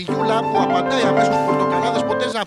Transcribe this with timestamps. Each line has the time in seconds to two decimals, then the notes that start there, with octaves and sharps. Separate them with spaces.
0.08 D3 G3 C4
0.19 A5
0.31 A5
0.43 A5
0.55 D3 G3 C4 G5
0.70 F5
0.86 C5
1.02 D3 G3 C4 D5
1.17 F5
1.32 A5
1.48 D3 G3 C4 C6
1.60 C6
1.72 A5
1.83 F5
1.95 A2 A3 C4 D5
2.11 C5